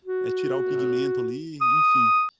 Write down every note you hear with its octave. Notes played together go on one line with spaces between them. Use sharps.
F#4
D#6